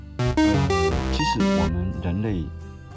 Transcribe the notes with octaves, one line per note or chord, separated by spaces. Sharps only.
B2
D#4
C#3
G4
C2
A#5
G3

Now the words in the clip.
呃，其实我们人类